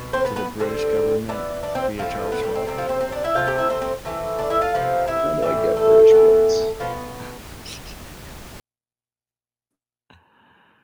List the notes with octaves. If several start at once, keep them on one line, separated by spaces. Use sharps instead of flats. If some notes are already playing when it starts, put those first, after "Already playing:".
Already playing: B2
C4 C5
B3 B4
B3 B4
D3 G3 C4
E3 B3 D4 D5
D4 D5
C4 C5
A2 F3 C4
B3 B4
G3 G4
C4
C3 G3 C4 D4
F3 F4
C4 C5
C4 C5
D4 D5
E4 E5
C3 E3 A3 C4 F4 F5
G4 G5
E4 E5
C4 C5
C4 C5
E3 A3 C4
D4 D5
E4 E5
F4 F5
C3 F3 B3
E4 E5
A2 E3 G3
A3 A4
E3 B3
B2 F3 B3 F4